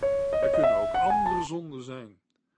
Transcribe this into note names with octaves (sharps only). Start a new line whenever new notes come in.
C#5
D#5
C#5
D#5
E5
F#5
G#5
A5